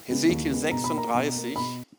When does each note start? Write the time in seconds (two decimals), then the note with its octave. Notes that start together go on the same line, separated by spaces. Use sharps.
0.08 C#3 G#3 B3
0.29 D#2
0.51 C#3 G#3 B3
0.71 B2 A#5
0.84 B5
0.92 A#3
0.98 A#5
1.14 B2
1.35 A#3
1.56 B2 B5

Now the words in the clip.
Hesekiel 36,